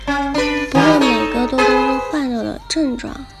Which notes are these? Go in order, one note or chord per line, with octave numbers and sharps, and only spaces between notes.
C#4
D4 B4
D#3 F#3 G3
D#4 A4 C#5
G#4 B4 C5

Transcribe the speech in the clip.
不过每个多动症患者的症状